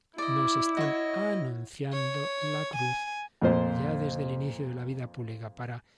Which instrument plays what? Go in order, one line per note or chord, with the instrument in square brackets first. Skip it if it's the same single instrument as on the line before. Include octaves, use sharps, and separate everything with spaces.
[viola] E4 [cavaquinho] D5 D#5
[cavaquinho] F#4 C#5 [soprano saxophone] D#5
[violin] C#5
G#5
[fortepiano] F2 A#2 C5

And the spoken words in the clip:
nos están anunciando la cruz ya desde el inicio de la vida pública para